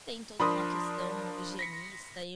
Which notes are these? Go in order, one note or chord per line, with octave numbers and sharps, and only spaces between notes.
F3 D4 A#4 B5 C6 D#6
A#6 B6 C#7